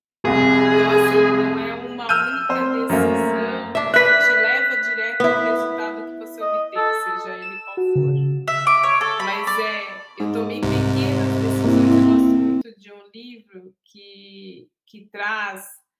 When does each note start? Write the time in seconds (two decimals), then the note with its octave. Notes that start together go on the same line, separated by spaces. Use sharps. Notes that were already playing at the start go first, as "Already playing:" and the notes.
0.25 F1 C2 G#4
2.09 E6 F6 G6 D#7
2.49 C4 C5
2.89 F#2 A3 A#3
3.75 D4 E5
3.94 B4 E5 F#6 B6
5.20 B3 E4
6.41 D#5
6.76 A4
7.42 E7
7.77 F#4
7.95 C#3
8.48 E5
8.67 D6
8.83 C#5
9.01 A4
9.20 B5
9.47 D5
10.19 G#2
10.63 C2 G#2 C3
11.64 A#3 C4 E4